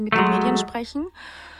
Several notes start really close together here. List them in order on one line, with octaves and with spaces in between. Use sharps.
A3 F#3 G#3